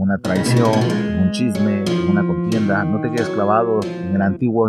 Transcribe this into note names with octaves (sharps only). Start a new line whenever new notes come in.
D#3
C#3
B2
C#3
D#3
B2
F3
G#3
F#3
F3
D#3
F#3
F3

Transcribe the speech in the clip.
una traición, en un chisme, en una contienda, no te quedes clavado en el antiguo